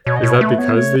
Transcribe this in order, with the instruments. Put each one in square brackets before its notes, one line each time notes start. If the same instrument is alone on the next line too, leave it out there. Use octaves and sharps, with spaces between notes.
[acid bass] B2 [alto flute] C#5
[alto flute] D#5
[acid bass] B2 [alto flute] C#5
[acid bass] A3 [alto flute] B4
[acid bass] B3 [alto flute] C#5
[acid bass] A3 [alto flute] C#5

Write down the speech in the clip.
is that because the